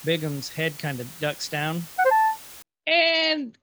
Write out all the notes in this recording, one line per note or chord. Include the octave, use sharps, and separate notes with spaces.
F#5
C5
A5